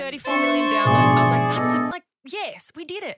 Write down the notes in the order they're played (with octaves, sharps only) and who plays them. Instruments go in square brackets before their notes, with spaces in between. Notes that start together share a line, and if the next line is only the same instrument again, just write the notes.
[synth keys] D4 E5 A6 [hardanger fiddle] C5 C#6
[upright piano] G#1 B2 F3 [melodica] G#4 D5
[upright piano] B3 [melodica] A4 D#5